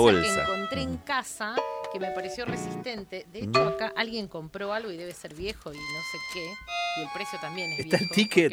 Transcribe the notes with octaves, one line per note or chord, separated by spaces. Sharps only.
E5
A#4 C#5 D#5 A5 B5
F#4 D5 F#5
A#2 D3 F3 G#3 D#4 F#4
G4 E5
C6
F5 D#6
G#5 C#6
D7
D7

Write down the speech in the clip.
bolsa. que encontré en casa, que me pareció resistente. De hecho, acá alguien compró algo y debe ser viejo y no sé qué. Y el precio también es Está el ticket.